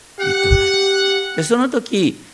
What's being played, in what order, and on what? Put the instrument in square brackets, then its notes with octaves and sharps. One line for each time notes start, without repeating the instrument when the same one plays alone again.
[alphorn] G4 [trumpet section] F#5